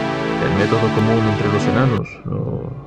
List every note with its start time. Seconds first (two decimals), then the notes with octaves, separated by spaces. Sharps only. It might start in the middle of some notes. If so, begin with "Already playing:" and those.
Already playing: C#3 E3 A3 E4 G4
0.56 D3 A3 E4 G4
1.57 D3 F#3 B3